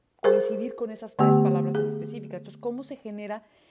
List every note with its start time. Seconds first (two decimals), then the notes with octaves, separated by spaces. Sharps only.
0.24 G#4 A#4 C5
1.19 D3 A3 B3 G4
1.75 G#4